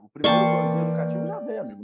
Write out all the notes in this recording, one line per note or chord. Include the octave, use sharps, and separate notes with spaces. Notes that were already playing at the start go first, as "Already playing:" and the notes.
E3 A#3 A#4 D5 G5 A5 C6 C#6